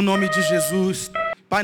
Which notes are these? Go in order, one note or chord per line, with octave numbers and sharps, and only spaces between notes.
D#5
E5